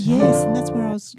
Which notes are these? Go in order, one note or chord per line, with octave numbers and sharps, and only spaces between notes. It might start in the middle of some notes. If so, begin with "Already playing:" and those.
F2 D3 F3 D5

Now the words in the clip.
Yes, and that's where I was.